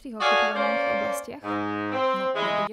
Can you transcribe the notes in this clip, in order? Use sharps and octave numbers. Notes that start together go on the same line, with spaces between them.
F#4 A4 D5 D#5 F5 G#5
A#3 C#4 C5 D5
G#2
C4
E3 G#3